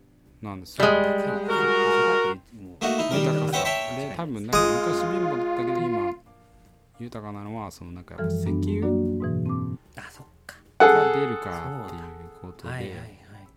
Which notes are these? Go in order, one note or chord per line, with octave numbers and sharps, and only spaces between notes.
G3 G#3
F#4 A#4
A3 A#3 D#4 F#4
D#4 E4
D#3 G3 A#4
C4 C#4 B4 E5 F#5 G5
C#5 E5 G5 A5 B5 C#6
G#3 F4 D#6
F#2 E3 F3 G3 A4 F6
F#2 G3 B3 D4
F#3 A#3 D4 F#4 D5
G#2 B2 E3
C4 D6
G#4 A4 F#5